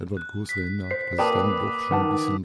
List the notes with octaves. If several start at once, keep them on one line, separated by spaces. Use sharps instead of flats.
F#6
B6
C5 C7
A#3 B4 D5 G5 A5 D6 D#6 D#7
D#3 B4 F#5 A5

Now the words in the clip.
etwas größere Hände hat, dass es dann doch schon ein bisschen